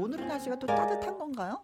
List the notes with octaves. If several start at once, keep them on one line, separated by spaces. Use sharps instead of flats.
C4 C#4
G3 G#3 A#4 D5 F5 G#5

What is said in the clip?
음. 오늘은 날씨가 또 따뜻한 건가요?